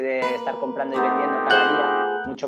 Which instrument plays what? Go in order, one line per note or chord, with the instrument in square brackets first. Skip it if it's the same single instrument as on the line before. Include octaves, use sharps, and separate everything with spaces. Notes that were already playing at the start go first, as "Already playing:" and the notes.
[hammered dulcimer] A#3 [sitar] B4
[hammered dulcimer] A3 B3 A#4 [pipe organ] C4 D#4 G4
[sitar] F4 G#4 C5 [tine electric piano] F#5 F#6 G6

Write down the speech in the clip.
de estar comprando y vendiendo cada día, mucho